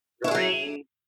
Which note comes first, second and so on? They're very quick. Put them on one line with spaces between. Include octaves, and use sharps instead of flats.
E4 A4 G#4 F#3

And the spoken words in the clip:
grain.